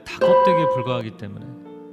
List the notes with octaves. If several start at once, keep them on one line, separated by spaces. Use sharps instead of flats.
C5 B5